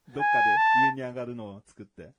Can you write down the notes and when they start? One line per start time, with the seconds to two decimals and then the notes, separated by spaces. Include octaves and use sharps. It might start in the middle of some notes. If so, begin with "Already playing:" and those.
0.21 G#5
0.57 A5